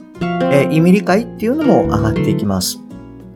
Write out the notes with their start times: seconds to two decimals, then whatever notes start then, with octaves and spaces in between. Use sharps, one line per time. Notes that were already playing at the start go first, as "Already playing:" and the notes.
0.21 F3 E5 F5 C#6
0.40 C4
1.61 E3 A#4
1.85 D2
2.16 D3 D#3 F#3 A3 C6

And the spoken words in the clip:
えー意味理解っていうのも上がっていきます。